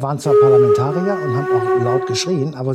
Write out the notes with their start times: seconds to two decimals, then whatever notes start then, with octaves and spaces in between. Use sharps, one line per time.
0.25 G#4
0.89 F#4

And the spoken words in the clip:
waren zwar Parlamentarier und haben auch laut geschrien, aber